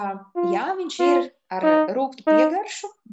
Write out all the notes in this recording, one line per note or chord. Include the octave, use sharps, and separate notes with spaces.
F4
F4
D#4
D#4